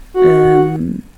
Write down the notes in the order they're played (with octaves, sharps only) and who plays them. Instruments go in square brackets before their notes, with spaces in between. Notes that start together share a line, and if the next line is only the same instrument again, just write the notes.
[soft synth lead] F#4